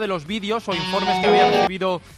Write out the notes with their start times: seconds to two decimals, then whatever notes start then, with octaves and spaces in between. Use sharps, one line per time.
0.72 F#3
1.07 F#5
1.24 G#3 A#3 B3 G#5
1.37 F2 G3
1.52 A#3 D4 G4